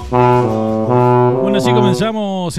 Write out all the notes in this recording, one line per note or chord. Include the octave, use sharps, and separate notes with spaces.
B2
A2
B2
C3
B2